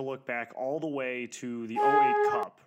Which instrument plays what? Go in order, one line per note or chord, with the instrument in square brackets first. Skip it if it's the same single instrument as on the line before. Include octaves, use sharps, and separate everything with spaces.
[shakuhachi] G#4 [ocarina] G#5